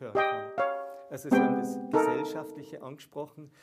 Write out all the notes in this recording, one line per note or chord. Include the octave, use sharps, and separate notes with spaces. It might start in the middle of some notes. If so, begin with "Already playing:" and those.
G4 D#5 G5
C#5 F5
G#3 B3 C4 G4 G5
D#4 A4 A#4